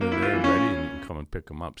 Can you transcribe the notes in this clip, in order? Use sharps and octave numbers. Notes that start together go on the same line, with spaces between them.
A#3
E4
F4
E3
C#4